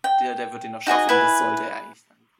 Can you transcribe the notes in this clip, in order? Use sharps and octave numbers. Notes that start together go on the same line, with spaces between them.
G5
D#4 F#4 G#4 D#5
E4 B4 G#5